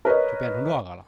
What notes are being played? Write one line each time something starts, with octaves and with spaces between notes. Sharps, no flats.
A#4 B4 C#5 D#5